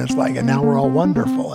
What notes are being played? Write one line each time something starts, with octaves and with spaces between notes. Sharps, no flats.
C4
A#3
A#3
C4
D4
A#3
C4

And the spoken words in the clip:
It's like, and now we're all wonderful.